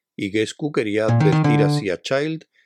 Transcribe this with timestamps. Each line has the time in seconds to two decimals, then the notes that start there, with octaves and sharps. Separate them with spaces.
1.08 A#2
1.20 D#3
1.32 D#3
1.44 D3